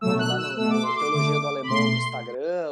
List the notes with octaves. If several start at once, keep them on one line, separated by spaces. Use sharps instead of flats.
B2 F#3 A3 E6
F#6
E6
B2 A3 E6
D6
C6
D6
D3 A3 D6
B5
B2 A3 C6